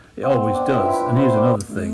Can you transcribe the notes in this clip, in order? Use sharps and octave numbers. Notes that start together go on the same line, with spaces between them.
B3 C4
D4
F4 B4 E5 G5
E4
B3 C5
D5